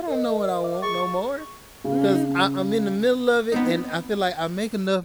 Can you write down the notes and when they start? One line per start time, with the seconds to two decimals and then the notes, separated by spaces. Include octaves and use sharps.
0.07 A#4 D#5
0.63 E5 D6
0.82 G#4 C#6 A6
1.84 C#3
3.52 B3 C4 D#4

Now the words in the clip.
don't know what I want no more. Because Mm-hmm. I'm in the middle of it, and I feel like I make enough